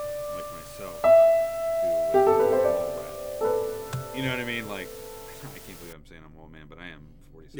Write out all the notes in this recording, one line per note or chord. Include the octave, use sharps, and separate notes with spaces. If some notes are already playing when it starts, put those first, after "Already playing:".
Already playing: D5
E5
G4
A4
B4
C5
D5
A4
B4